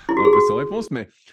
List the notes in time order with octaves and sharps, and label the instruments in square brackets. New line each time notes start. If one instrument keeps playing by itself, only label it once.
[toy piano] E4
F#4
G#4
F#4